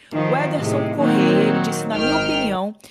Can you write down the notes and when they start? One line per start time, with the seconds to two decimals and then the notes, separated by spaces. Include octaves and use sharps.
0.13 D#3 F3 F#3
0.57 A2 C3 G#3
1.00 A#2 D#3 F#3 A#3 C4
1.94 G#1 D#3 G5 F6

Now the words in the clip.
O Ederson Correia, ele disse, na minha opinião,